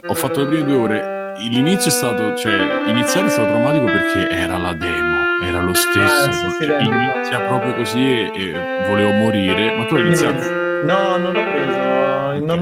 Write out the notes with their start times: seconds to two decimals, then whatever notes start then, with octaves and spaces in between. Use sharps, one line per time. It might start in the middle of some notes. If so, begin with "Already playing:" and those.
0.03 F3
0.14 E3
0.29 E3
0.37 F3
0.61 G3
1.55 B3
2.47 E4
2.59 D4
2.70 C4
2.80 D4
2.94 D4
3.08 C4
3.20 D4
3.87 E4
4.81 F4
5.75 F4
6.68 G4
6.86 A4
6.91 G4
7.14 B3
7.38 G3
7.61 A3
8.54 C4
9.48 A3
9.95 F3
10.17 E3
10.41 F3
10.88 F3
11.35 A3
11.46 G3
11.57 F3
11.67 G3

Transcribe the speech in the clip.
ho fatto le prime due ore. L'inizio è stato, cioè, iniziare è stato traumatico perché era la demo, era lo stesso. Ah, Cioè, inizia proprio così e, e volevo morire. Ma tu hai iniziato? No, non l'ho preso. Non